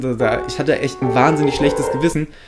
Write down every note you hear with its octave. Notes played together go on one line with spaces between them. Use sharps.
F#4 G#4
G4 A4
G4 A4
G#4 A#4
C5
A4 B4
A#4 C5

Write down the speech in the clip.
Da, da, ich hatte echt ein wahnsinnig schlechtes Gewissen